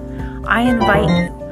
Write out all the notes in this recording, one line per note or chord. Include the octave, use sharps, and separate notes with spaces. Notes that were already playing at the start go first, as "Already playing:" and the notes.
C5
F#2 A#2 G5 B5
D2 D#3 E3
F#2 F3 A#6 C7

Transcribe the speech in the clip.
I invite you